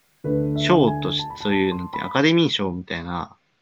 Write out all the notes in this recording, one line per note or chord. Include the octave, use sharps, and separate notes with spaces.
D2 D3 A3 D4 B4
E5
G#5
A5
B5
A5
A5
C6
B5